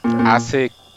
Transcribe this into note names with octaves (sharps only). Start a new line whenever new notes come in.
A#2
A#2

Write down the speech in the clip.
hace